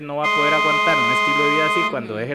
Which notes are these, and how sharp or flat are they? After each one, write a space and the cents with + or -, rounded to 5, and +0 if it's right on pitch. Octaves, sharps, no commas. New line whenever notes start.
G#3 +35 C6 +0 D#6 +0